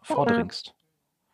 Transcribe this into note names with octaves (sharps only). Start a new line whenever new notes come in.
D#4
B4
C#5
A#3